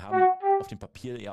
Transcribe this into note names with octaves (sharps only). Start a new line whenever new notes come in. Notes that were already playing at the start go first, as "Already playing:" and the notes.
F#4
G4